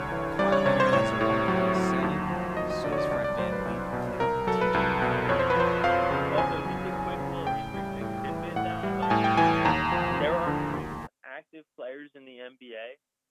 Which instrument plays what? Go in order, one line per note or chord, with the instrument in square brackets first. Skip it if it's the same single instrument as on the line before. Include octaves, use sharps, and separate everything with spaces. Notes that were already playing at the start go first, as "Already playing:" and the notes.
Already playing: [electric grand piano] C2 D3 C#5
E3
G3 D5
C#5
C3 C#5
C5
A2 C#5
A2
F#3
F#3
D#2
F3
D#2 D#5
D#5
D3 D5
C#5
D5
C2 D5
D5
F#3 C5
B4
C2
B2
C2 A#4
F#3 A4
B4
C2 B4
B2
F2 C#5
C5
B4
F3 C5
F2 F5
C#3
E2 G#5
F#3
E2
C#3
A2 G5
G3
A2
E3
A2 F#5
G3
A5
A2 G#5
G5
E3 G#5
D#2 A#5
F3
D#2
D3
D#2